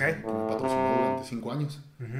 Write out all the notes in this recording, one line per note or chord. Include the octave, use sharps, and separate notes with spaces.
A2
C3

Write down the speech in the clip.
me, que me patrocinó durante cinco años.